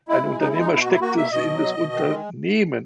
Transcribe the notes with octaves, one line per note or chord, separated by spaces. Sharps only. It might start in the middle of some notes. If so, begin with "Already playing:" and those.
G#3 E4
G#3
C#3 D#4
E4
G#3
D#4
B2 E4
F#4
A#3 E4
A#3 F#4
B2 E5
B2 D#5
F#3
B2
B2
D#3
G#3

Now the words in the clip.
Ein Unternehmer steckt es in das Unternehmen.